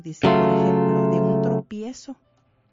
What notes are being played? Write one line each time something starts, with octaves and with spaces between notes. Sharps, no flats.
C#3 F#3 A3 F4